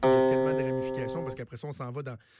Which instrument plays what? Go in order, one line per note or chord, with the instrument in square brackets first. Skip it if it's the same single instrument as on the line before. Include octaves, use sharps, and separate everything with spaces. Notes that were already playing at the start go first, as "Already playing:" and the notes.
[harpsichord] C3